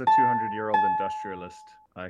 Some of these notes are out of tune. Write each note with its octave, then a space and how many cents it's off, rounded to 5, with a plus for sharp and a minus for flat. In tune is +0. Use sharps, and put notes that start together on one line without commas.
A5 +0
A5 -40